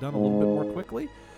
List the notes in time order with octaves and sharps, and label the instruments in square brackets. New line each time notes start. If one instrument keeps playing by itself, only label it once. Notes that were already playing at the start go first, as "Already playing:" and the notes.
[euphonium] G#2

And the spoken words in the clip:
done a little bit more quickly.